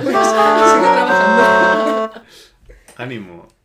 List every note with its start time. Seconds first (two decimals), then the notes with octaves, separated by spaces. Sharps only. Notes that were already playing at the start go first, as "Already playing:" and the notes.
0.13 A3 G4
0.37 G#4
0.45 D4
0.61 A4
0.77 F#3
0.84 A#4
1.08 F#3 C5
1.38 A3